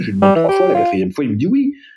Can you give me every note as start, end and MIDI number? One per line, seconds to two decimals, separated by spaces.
0.22 0.31 55
0.36 0.45 52
0.49 0.72 67
0.75 0.91 65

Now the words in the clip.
Je lui demande trois fois, la quatrième fois, il me dit oui.